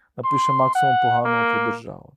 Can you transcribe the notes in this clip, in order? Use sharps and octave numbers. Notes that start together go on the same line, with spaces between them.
C6
F#5
A#3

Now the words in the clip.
напише максимум поганого про державу.